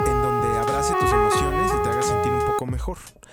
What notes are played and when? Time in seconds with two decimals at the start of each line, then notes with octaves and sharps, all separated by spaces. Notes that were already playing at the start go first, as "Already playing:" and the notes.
Already playing: G#4
0.93 F#4
1.12 G#4
1.32 F#4
1.51 F#4
1.70 G#4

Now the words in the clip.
En donde abrace tus emociones y te haga sentir un poco mejor.